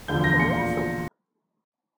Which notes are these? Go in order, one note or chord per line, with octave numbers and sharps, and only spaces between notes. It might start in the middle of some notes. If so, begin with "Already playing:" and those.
E1 D2 D3 F3 G6
A#6
A#2 C#7